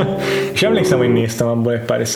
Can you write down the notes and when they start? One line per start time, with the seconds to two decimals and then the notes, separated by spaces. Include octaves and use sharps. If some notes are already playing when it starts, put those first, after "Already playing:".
Already playing: C#2 C#3 G3
0.64 G2 E3 B3 F#4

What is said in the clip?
és emlékszem, hogy néztem abból egy pár részt.